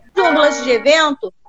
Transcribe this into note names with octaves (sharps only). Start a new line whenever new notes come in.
A#4
F#5
D4
C#4